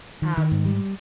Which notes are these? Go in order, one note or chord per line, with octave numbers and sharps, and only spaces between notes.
D#3
D#3
G#2
G3